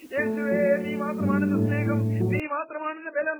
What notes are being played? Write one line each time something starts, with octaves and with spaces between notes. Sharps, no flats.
A3
F#3
A3
G2
A2
A2
F#3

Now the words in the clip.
യേശുവേ നീ മാത്രമാണ് എന്റെ സ്നേഹം. നീ മാത്രമാണ് എന്റെ ബലം.